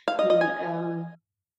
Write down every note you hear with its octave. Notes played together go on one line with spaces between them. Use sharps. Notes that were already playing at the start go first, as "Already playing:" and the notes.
F5
D#5
D#5
G#5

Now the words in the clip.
ein ähm,